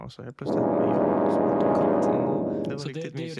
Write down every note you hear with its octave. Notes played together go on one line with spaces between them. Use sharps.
E2 G2 A#2 G#3 C#4 D#4